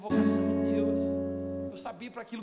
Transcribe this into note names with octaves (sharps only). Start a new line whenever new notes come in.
F#2 G#3 A3 C#4 F#4